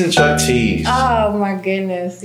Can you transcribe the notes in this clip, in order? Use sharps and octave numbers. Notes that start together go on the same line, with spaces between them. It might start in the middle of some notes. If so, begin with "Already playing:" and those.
D#2 F#5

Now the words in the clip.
and Chuck T's. Oh my goodness.